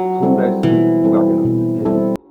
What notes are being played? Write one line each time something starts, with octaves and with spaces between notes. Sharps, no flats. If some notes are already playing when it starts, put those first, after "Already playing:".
Already playing: F#3
G3 C4 E4 A4
B2 E3
G3 C4 E4 A4
B2
G3 C4 E4 A4